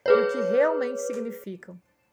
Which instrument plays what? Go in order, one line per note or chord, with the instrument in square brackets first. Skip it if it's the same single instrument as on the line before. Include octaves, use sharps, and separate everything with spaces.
[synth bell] G#4 B4 C#5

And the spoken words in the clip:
e o que realmente significam.